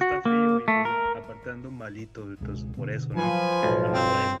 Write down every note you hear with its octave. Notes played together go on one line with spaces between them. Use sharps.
F#4
A#3
A3
A#4
C#2 B2 G#3
B2 D3 B3
F3 F#3 B4 G#5
B1 A2 F#3 G#3
G2 C4